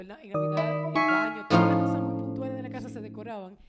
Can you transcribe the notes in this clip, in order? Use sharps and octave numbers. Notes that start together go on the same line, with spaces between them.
D#3 D5 D#6
E4
D#4 E5 G#5 C#6
F6
A2 F3 C#4 D#4 F4 F5